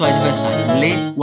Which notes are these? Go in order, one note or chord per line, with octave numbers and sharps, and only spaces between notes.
A2 G#3 C#4
C4
C#4
D#3 D#4
E3 E4
D#3 D#4